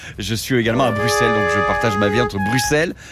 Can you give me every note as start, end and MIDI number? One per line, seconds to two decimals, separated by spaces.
0.68 0.92 43
0.68 0.92 48
0.68 1.97 74
0.98 2.26 68
2.38 2.69 80